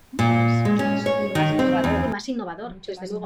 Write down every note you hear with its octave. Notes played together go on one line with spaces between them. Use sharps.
A#2
G#3
C#4
C#5
D#3
C4
E2